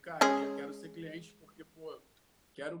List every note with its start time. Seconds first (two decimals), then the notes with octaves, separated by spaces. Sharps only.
0.21 G#3 C#4 G#4